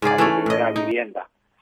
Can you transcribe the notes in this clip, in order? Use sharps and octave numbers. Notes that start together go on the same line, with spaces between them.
G#2 C#3 G#4 D5
E3 A3 C#4 D5
A2 D#5
D#4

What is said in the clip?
a su primera vivienda.